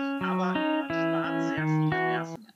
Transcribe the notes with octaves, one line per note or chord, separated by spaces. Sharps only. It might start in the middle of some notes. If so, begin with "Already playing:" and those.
Already playing: C#4
F#3
C#4 D#4
E3 E4
C#4
D#3
E3 F#4